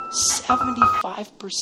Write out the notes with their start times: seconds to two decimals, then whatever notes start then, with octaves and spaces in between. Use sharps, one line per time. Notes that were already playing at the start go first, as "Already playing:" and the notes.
Already playing: E6
0.50 D#6
0.61 E6
0.82 D#6